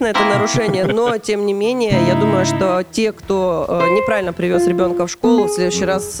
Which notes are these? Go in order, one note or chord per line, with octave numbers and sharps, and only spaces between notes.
A#3 C4 E4 A#4 D#5
G#2 C#3 A3 D#4 E4
C5
F4
B3
G#4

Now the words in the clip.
на это нарушение, но тем не менее, я думаю, что те, кто э, неправильно привез ребенка в школу, в следующий раз